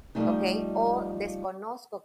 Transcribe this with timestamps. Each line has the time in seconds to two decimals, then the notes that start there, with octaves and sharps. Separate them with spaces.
0.15 F3 G3 A3 D#4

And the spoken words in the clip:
¿ok? O desconozco